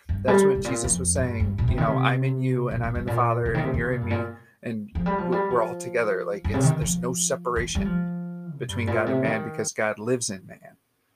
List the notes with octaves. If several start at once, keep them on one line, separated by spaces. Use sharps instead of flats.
G2
G3
G2
A#2
F2
A#2
G2
G2
A#2
C3
D#3
C3
A#2
A#2
G2
A#2
C3
D#3
C3
D#3
C3
A#2
G2
A#2
F3
G3
F3
G3
F3
G2
C3
D#3
F3
D#3
G3
F3
A#2
G2
A#2
C3
D#3